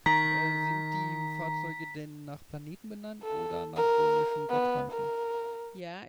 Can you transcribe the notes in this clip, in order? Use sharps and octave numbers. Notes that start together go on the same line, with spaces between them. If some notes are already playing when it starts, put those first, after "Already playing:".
D#3 A#5 B6
A4
A#4
B3
A#4